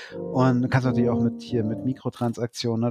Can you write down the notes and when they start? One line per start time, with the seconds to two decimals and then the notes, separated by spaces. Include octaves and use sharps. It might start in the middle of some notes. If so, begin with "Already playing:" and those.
0.11 G1 F3 A#4 C5
0.82 D#2 C3 A#3
1.48 E2 G#2 C#3 D4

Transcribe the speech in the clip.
und du kannst natürlich auch mit hier mit Mikrotransaktionen, ne?